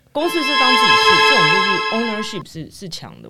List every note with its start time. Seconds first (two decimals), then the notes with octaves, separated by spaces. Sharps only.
0.23 A4 C6 E6 G#6